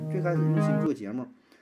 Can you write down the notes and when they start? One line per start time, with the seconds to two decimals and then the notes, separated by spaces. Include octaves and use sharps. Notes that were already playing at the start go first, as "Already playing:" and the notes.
Already playing: D#3
0.35 D#3
0.56 G#3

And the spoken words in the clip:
最开始用心做节目，